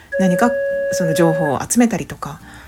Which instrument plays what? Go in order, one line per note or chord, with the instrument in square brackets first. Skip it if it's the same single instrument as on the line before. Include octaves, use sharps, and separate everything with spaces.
[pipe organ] C#5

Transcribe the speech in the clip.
何かその情報を集めたりとか。